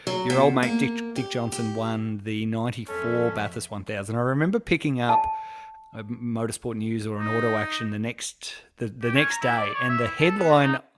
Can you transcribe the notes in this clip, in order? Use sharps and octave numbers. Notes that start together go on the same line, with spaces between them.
F#3
B2
A#3
G4
G4
F2 C#4 A4 E5
A5
D#4
G4
C#4
A#5
E4
D5
C#5
E5
E4
A4
B3
F#4
D#4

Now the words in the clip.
your old mate Dick, Dick Johnson won the 94 Bathurst 1000. I remember picking up a motorsport news or an auto action the next the, the next day and the headline